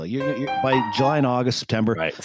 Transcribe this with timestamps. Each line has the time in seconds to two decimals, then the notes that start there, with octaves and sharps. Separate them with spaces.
0.20 C5
0.47 G5
0.72 A#5
0.98 G#5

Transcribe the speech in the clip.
Like you you by July and August, September, right.